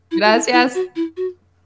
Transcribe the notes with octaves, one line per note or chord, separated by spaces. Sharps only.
E4
F#4
E4
E4
F#4
E4
F#4